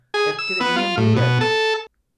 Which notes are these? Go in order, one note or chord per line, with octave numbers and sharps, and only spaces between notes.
G#4
E6
B3
F4
A2
B2
A4